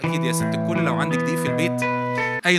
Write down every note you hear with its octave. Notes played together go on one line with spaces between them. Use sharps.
E3
A2
E3
B3
B2
B4
A4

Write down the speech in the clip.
أكيد يا ست الكل لو عندك دقيق في البيت أي